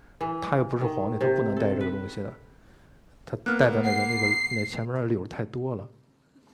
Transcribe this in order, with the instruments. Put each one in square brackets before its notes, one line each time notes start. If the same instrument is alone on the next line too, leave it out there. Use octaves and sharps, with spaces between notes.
[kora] E3
D#3
C3
A4
B4
[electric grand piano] A#3 B3 [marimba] F6 F#6
[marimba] F#5 [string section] C7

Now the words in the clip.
他又不是皇帝，他不能戴这个东西的，他戴的那个那个那前面的柳太多了，